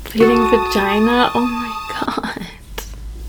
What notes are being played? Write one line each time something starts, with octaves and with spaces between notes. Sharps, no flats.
F#4 A4 A5 C#6 D#6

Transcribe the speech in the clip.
Bleeding vagina. Oh my god.